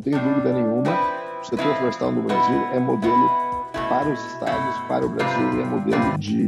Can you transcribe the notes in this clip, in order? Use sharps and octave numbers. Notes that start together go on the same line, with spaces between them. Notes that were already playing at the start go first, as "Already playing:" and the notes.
A2 G3 D4
F3 C4 E4 B4
F3 C4 E4 B4
B2 B3 E4 B4
B2 B3 E4 B4
B2 A3 E4
B2 A3 E4
C3 G3 C4 F4 B4
C3 G3 C4 F4 B4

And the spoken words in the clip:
tenho dúvida nenhuma, o setor florestal no Brasil é modelo para os estados, para o Brasil e é modelo de,